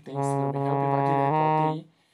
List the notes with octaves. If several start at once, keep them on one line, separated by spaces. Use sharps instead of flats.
C#3
C#3
D#3